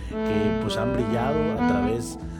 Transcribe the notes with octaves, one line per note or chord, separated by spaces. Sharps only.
A3
G3
A3
B3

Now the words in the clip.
que pues han brillado a través